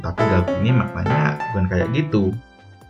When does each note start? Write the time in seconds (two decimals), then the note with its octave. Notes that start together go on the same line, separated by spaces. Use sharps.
0.18 G#3 E4 A4
0.48 C#4
0.69 F3
1.06 D2 A4
1.40 A5
1.80 E3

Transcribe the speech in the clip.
tapi dalam ini maknanya bukan kayak gitu.